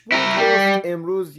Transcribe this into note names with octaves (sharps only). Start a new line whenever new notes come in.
E4 A#4
G3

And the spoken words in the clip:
بود گفت امروز